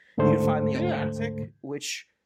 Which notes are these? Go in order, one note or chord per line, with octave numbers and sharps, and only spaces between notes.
D2 G#2 D3 A3 A4 C5